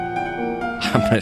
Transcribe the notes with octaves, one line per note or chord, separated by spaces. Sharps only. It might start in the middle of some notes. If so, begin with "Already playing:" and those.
Already playing: A#2 F3 F#5 G5
E2 G5
F#5
A#3
A#3 F5
G#2 F5
E5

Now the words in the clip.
I'm going to